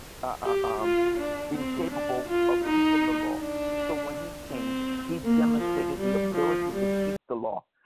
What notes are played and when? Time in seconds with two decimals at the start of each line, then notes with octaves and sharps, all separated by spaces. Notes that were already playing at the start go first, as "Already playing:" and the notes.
0.44 G4
0.81 F4
1.18 D4
1.55 C4
1.91 D4
2.28 F4
2.65 D#4
3.39 D4
4.50 C4
5.24 A#3
5.61 F3
5.98 G3
6.35 F3
6.72 G3